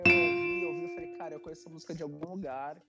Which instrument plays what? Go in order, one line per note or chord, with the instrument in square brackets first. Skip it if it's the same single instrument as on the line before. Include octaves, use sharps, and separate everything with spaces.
[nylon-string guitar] F4 [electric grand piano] D7 E7